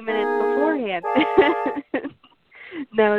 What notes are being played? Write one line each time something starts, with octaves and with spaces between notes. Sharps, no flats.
A#3 B3 D#4 G#4
G#4 A#4 D5 F5 G#5 A5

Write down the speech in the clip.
minutes beforehand. no,